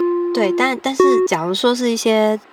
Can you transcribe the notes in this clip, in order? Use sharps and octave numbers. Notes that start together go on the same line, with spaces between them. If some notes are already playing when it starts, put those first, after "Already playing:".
Already playing: F4
F#4